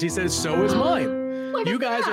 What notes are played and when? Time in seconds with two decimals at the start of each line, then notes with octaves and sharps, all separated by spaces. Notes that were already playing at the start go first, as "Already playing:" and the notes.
Already playing: E4
0.09 E2
0.24 B2
0.38 E2
0.52 E3 C4
0.68 G#2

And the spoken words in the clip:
He said, so is mine. You guys that.